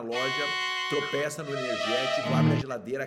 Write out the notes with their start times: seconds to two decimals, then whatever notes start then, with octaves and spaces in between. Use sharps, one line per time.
0.12 F#4 C6
1.38 D#5 E5
1.81 D5 G5
2.20 A#2 D#3 G#3 D4